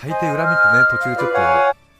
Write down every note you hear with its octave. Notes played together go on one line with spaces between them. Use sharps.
C5 D#5 G#5
F6
F5
F4 B4 D5
C#5 F5 F#5 G#5